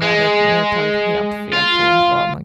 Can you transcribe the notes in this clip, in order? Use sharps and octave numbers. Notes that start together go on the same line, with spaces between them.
G#3
F4